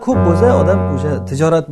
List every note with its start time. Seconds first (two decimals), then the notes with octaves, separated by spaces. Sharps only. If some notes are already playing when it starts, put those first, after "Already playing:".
0.12 F#2